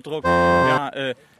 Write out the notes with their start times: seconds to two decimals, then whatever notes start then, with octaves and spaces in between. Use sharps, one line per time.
0.24 F2 C5
0.62 C3